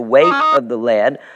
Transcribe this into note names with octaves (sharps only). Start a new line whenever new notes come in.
D#4
C#4
D#4